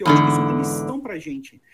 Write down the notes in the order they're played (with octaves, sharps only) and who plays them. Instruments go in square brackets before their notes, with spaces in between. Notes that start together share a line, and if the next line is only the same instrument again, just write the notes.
[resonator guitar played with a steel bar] E2 G#2 D3